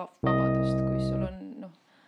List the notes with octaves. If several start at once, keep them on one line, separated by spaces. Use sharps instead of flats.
C2 D#5